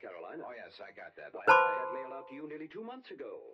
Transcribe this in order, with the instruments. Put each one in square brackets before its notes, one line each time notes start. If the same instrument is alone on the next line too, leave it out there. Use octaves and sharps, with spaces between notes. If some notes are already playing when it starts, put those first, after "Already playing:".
[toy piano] B4 C5 A5 B5 C6 D6